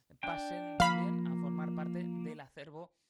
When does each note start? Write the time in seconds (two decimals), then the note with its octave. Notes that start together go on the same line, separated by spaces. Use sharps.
0.23 D4 G5
0.80 F3 A#3 F5 B5